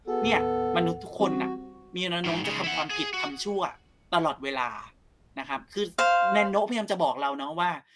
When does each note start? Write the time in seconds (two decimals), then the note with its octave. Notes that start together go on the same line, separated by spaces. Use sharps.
0.07 B3 F#4 G#4 A4
0.23 D#2 A2
1.20 E3 G3 C4 F#4
2.25 G#2 D#3
2.45 C#3 G#3
2.64 E4 F#5
2.90 G#4
3.14 F#4
5.98 C5 F5